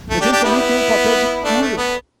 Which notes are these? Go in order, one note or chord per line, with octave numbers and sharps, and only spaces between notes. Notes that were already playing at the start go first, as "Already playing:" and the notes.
A3
D4 G4
D4 G4
B3 E4
A3 D4
A3
B3